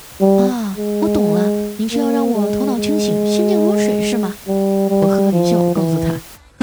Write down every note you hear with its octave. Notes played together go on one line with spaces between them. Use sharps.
G3
G#3
A#3
G#3
G#3
G3
G3
F3
E3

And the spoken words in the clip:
：“啊，我懂了，你是要让我头脑清醒，心静如水是吗？”我呵呵一笑，告诉他。